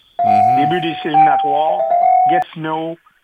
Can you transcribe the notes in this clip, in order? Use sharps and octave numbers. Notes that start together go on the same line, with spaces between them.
F5
F#5
G5
D#5
E5
F5
F#5